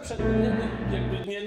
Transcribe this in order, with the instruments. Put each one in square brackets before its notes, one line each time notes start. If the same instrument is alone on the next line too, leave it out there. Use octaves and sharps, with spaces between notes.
[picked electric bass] B1 [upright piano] A3
[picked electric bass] A#2 G3 A#3
B1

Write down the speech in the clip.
prze, nie, nie, jakby nie,